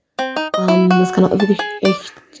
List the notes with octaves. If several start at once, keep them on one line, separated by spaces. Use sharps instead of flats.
C4
D#4
D#5
E4
F#4
A5
G#4
D5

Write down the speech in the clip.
Ähm, das kann auch wirklich echt